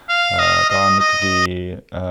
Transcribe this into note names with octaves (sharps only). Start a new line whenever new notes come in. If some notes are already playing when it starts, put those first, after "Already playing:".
F5
D#5
D#5
D#5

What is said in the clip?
ta on ikkagi